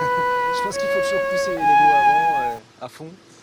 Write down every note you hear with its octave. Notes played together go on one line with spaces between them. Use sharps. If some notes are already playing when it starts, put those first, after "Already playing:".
Already playing: B4
C#5
G#5